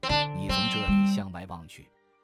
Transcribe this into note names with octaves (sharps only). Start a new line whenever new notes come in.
C4
D3 D4
F#3 C4
G3